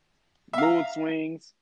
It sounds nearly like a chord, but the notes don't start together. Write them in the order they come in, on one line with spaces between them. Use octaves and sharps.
E5 F5 A#5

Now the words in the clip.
Mood swings